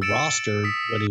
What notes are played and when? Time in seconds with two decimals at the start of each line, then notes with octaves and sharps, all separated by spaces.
0.02 E6 A6 C#7 D7 E7
0.64 D#6 B6